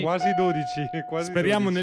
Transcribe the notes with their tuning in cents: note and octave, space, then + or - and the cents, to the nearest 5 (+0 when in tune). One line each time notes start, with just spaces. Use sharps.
F#5 -35